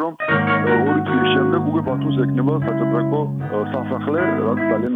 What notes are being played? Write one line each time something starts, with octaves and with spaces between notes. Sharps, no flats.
D#5
G#2 D#3 A#3 D#4 A#4 C#5
A#4 C#5
F#4 A#4
F#4
G#2 D#3 A#3 D#4 F#4
F#2 C#3 G#3
F#2 C#3 G#3 E4
G#2 D#3 G#3 B3
G#2 D#3 G#3 B3 E4
E4